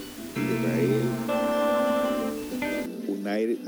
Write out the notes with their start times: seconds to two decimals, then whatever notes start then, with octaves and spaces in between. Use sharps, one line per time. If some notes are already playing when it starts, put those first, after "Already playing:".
0.36 C3 A3 A#3 E4
1.29 C4 D4
2.62 D4 D#4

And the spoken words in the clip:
Israel, United